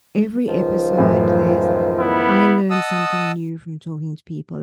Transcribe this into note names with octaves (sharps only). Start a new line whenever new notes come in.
C#2 D#3 F3
F#2 A2 E3
B3 E4
D#5 F#5 A5 D#6 E6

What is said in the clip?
Every episode, there's, I learn something new from talking to people.